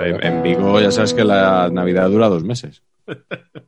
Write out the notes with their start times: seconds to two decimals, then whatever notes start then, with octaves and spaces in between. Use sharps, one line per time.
0.23 B2 E3 B3 C#4 G#4 F#5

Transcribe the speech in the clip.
en, en Vigo ya sabes que la Navidad dura dos meses.